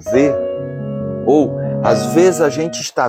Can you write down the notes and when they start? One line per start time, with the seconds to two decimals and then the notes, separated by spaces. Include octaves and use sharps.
0.06 D#5
0.14 F#2 C#5 E5
0.35 B3
0.56 C#3
0.78 G#3
0.99 F#2
1.21 B3
1.42 C#3
1.63 G#3
1.84 A#2 D#5 F#5
2.06 A#3
2.27 A#3
2.49 A#2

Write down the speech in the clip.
vê. Ou, às vezes, a gente está